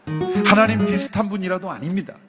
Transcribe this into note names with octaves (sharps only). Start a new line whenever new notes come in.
D#3
F#4
G#3
C4
G#2
G#3
C#4